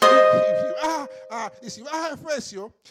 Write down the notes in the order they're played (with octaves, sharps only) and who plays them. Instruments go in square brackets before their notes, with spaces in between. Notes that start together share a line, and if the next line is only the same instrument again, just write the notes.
[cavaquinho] C5 D#5 D#6